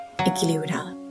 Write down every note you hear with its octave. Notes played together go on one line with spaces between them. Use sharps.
F#3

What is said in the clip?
equilibrada.